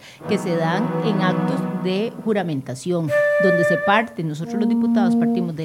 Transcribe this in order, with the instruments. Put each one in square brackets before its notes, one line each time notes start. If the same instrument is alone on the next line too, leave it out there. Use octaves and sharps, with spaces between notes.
[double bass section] D#3 E3 F#3 B3
[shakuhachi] D5
[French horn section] A#3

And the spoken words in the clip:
que se dan en actos de juramentación, donde se parte, nosotros los diputados partimos de